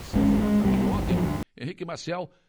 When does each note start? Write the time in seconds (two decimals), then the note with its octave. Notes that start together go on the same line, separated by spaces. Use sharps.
0.13 D1 G#1 G#3 C#4
0.40 G#3
0.64 C2 G3 G#3 B3
0.91 G1 D2
1.09 A1 F3 F#3
1.24 D2